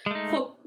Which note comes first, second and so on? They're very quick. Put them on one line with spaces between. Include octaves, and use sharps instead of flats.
G#3 A3 D#4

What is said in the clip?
خب